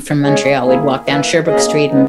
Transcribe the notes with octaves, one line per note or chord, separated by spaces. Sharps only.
C#3 G#3 C#4 G#4 C#5
G#2 D#3 A#3 E4 G#4
E3 A#3 E4 B4 E5
B2 A#3 C#4 G#4 D#5
G#3 B3 D#4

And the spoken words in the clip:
from Montreal we'd walk down Sherbrooke Street and